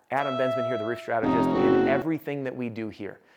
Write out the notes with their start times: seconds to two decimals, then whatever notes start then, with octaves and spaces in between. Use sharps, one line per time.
0.18 E5
1.22 F1 C#4 D#4
1.52 F#1 C4 F#4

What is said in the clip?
Adam Bensman here, the roof strategist, and everything that we do here